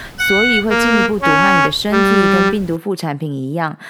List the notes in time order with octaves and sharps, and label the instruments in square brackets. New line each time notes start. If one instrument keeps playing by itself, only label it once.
[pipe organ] F#5
A#3
C#4
G3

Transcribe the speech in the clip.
所以会进一步毒害你的身体，跟病毒副产品一样。